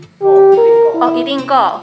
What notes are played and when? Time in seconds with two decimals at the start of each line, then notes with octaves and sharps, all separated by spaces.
0.22 G4
0.58 A#4
0.94 E4